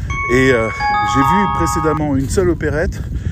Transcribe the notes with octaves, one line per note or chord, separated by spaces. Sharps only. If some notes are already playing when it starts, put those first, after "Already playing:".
C#6 C#7
G#5 G#6
D#6
C#6
A#5